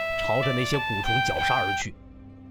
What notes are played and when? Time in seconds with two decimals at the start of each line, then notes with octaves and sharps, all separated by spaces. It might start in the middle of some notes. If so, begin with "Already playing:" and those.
Already playing: E5
0.43 D5
0.74 A5
1.05 G5
1.38 G5